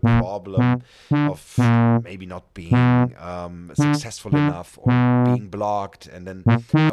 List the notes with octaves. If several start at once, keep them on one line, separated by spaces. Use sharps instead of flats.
A#2
B2
D3
B2
A#2
B2
D3
D3
B2
A#2
D#3